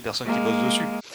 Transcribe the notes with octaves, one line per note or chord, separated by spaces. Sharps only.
G#3 A#3